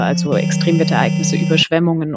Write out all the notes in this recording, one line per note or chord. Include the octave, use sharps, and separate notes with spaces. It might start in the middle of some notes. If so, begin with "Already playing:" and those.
Already playing: F3
D#3 F#3